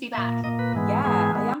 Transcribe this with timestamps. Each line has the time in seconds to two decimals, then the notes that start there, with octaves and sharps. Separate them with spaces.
0.14 A#2 A#3 E5
0.44 A#2 A#3 D#5
0.59 B4
0.74 G#2 E3 G#3 B3
1.05 G#2 E3 G#3 B3 G#4
1.35 D#3 G#3 B3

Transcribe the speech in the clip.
be back? Yeah i am